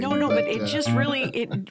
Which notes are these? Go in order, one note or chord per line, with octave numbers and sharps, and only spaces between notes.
D4
D5
A#2
C4